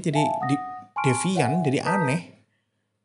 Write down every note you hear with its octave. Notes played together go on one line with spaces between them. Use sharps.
E5 F5 G#5 A5
F#5 D#6 A#6
G#5 A5 C6 C#6 F6 D7
C#5 E5 F#5 G#5
B4 A5 A#5 D#6 G6 B6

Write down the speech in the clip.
jadi di, devian jadi aneh.